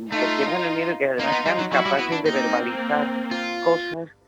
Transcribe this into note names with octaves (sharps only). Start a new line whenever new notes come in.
A3 D#4 F4
A#3 D#4 F4
B3
G3
F#3
F#3 E4 F#4
G3
B3
D4
A#3 C4 D#4
F4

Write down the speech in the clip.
que- pierdan el miedo y que además sean capaces de verbalizar cosas